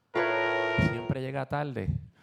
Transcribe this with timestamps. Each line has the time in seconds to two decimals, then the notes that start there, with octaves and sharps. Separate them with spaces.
0.15 A2 F4 A#4 B4 C#5